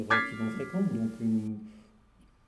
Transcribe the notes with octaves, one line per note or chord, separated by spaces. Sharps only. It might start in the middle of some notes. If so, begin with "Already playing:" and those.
D6 F6 G#6 A6 B6 C7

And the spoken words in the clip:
relativement fréquents, donc une